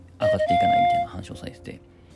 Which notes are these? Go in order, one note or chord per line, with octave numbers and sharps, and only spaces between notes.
D#5
D#5
F5